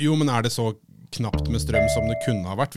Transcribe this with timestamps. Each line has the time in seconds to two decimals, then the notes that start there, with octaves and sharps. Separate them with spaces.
1.33 D2
1.74 D5 E5 C7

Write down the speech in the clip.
Jo, men er det så knapt med strøm som det kunne ha vært?